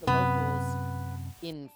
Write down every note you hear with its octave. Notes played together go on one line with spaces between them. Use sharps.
F#2 C3 B3